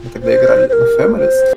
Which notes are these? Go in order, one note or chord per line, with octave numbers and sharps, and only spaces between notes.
C5
C5
A#4
C5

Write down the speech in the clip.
Мы тогда играли на Families,